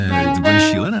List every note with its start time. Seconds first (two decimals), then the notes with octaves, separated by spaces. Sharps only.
0.11 C#4
0.45 D#4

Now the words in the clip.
Je, no. to bude šílené.